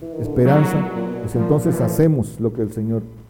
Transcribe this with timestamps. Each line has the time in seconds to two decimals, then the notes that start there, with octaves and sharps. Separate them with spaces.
0.02 E3
0.13 D#3
0.24 D3
0.35 C#3
0.45 C3 F#3
0.53 G#2
0.61 A2
0.68 A#2
0.75 B2
0.95 A#2
1.06 B2
1.35 A#2 F3
1.66 F3
1.72 A#2 E3
1.80 A2 F3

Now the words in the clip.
esperanza, pues entonces hacemos lo que el Señor